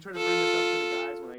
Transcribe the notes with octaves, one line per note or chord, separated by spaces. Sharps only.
F4 A4